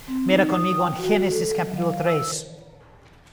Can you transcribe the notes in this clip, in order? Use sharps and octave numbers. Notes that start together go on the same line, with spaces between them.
C4
D#4
D#6
G5
F#4
A4
F#3
F5
E6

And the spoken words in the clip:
Mira conmigo en Génesis capítulo 3.